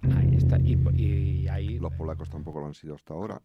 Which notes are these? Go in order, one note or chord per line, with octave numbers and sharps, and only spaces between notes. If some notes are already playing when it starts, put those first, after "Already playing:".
F#1 E2 C3